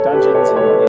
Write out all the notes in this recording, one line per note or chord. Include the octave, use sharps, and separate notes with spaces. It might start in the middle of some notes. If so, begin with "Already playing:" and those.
Already playing: A4 C#5
G4 B4
A4 C#5
A4 C#5